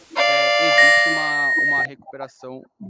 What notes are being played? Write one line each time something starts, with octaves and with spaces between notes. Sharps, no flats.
D5 F5
A#6